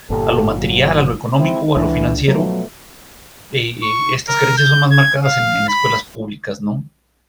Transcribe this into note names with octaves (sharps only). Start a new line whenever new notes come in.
G1 A#2 G4 A4
F#3
G#3 C4 E4
C#2 D3 E3 D4
B2 F3 F#3 A3
C#6
A#4
G6
G#6
F5
B5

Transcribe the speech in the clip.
a lo material, a lo económico, a lo financiero, eh, estas carencias son más marcadas en, escuelas públicas, ¿no?